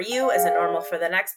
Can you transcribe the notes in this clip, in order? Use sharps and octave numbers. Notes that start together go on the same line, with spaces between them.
G5
F5
G#4
G#5
D5